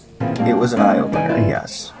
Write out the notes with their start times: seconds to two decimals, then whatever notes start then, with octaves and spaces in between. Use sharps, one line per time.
0.20 A#2 C#3 E3 B3 C4
0.38 G3 A#3 C4 D4
0.76 G#3 A#3 C#4 D#4 D5 D#5
1.12 E3 D#4 D5 D#5 G#5
1.29 E4 F4 B4 D5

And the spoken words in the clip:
it was an eye opener, Mm-hmm. yes.